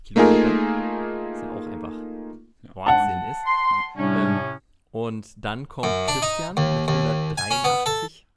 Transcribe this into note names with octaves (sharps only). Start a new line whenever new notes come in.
A3 A#3 D#4 F4 G#4 A#4
F#5 A5
C6
A2 C3 G3 C#4 D4
F#2
D4
D#4
D#2
D#2
G#5
C#4
B3
A4